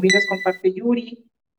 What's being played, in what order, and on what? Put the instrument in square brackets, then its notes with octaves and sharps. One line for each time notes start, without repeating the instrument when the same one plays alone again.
[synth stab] B6